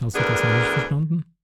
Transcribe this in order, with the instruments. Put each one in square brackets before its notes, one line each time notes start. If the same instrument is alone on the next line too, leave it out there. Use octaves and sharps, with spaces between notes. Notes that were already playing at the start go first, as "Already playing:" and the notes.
[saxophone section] D2 E3 B3 D4 G#4 A#4